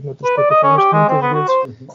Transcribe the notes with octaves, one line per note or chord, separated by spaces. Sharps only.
B4
D5
D#5
C#4
G4
G#3
C4
B3
F#4
C5